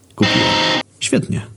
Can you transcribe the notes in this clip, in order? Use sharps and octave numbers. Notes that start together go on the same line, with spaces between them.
C4 D#4